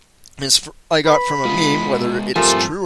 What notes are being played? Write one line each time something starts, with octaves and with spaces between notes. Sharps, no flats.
B4 B5
G#3 B3 F4
G2 F3 A3 C4 G4 A#4 G#5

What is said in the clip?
is I got from a meme, whether it's true